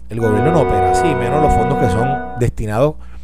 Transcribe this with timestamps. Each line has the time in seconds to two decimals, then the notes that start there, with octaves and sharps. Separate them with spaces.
0.20 F#2 B3 F#5